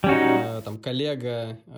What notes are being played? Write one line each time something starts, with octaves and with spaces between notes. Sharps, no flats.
G3 C#4 D#4 F#4